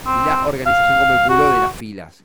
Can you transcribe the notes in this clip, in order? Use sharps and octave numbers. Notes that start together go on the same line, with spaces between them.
C4
F5
F#4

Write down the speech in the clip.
y la organización como el culo de las filas.